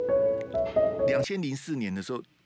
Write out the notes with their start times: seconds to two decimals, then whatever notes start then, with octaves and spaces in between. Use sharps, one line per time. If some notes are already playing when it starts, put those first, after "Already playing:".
Already playing: B4
0.09 C#5
0.54 E5
0.76 D#5
0.99 C#5